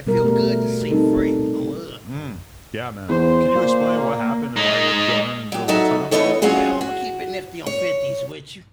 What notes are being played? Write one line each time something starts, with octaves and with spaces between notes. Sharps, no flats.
B2 G3 A#4
A3 A#4
G3 C4 D#4 A4 A#4
A#2
E2 C5
A#2
A#3
G#3 D#4
F#3 G4
F#3 D#4 F#4 A4 E5
E3 A3 B3 D#4 A4 C#5
F#3 C#4 F4 F#4 G#4
F#4
C#5